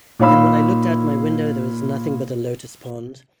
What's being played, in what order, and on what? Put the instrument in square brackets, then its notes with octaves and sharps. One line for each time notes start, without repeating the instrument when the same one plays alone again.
[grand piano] A#2 D#4 C#5 F5 B5 E6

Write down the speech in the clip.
And when I looked out my window, there was nothing but a lotus pond.